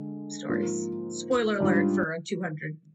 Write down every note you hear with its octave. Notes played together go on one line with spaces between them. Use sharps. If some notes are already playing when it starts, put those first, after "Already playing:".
Already playing: D3 G#3
G#2 F3 A#3 F4
G#2 G3 D4 F4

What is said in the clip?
stories. Spoiler alert for a 200